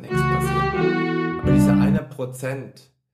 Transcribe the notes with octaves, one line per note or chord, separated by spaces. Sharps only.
C#2 C#3 E3 A3 F#4
G4
E3 B3 E4 F#4 A4
D2 C#3 G3 D4